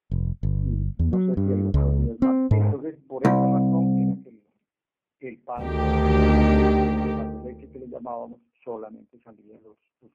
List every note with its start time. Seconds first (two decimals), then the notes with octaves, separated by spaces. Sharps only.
0.11 F1
0.43 G1
0.99 E2
1.13 F#3
1.37 G2
1.74 C#2
2.22 C4
2.51 G#2
3.25 C2
5.59 D2 D#3 G4